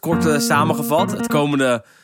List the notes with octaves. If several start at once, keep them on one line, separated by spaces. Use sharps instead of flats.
F#2 F3 A#3
A#2 F#3
A#2 F#3 A#3
G#3
A#3
A#3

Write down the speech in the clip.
Kort samengevat. Het komende